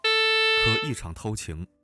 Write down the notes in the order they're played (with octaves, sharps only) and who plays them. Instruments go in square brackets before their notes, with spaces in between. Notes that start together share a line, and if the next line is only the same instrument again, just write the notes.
[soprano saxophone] A4